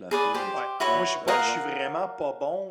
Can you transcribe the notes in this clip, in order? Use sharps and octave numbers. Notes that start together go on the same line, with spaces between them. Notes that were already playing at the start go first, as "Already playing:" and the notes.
G#4 B4 D5
G4 C5
E4 F#4 B4 C#5
A#4 F5 F#5 D#6